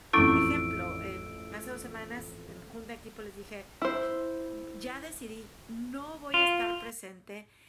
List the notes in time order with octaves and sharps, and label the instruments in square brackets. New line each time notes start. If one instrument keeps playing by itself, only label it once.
[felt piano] A1 F2 D6 [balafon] C#4 E4 A4 [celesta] E6 D7
[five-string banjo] E4 C5
[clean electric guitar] F4